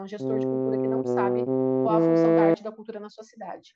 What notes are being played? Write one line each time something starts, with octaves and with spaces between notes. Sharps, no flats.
C3
B2
C3
E3